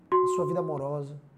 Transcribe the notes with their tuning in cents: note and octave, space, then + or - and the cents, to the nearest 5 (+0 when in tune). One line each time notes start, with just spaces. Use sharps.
F#4 -10 C6 +0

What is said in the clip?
na sua vida amorosa,